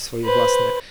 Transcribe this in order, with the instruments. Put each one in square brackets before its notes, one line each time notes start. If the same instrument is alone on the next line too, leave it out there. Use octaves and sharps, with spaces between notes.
[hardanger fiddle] B4 C5